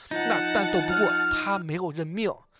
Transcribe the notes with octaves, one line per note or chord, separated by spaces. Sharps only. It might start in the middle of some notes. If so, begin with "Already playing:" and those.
F3 D#4 F#5 A5
F6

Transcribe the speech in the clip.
那但斗不过，他没有认命，